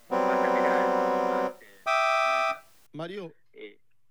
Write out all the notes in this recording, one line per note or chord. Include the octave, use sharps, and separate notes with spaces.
F#3 G3 B3 C4
E5 G5 D6 D#6